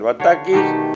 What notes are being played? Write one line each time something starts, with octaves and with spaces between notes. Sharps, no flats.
D3 C#5
B2 D#3 A3 G4